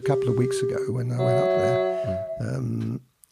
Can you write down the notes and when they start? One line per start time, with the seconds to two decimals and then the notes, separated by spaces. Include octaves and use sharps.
0.03 G4
1.18 F#3 E5